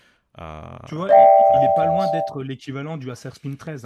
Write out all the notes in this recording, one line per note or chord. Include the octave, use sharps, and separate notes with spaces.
D5 E5 G5